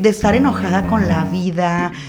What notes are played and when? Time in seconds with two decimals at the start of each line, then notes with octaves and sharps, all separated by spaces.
0.23 F2
0.32 F#2
0.84 F2
1.03 G#2
1.09 F#2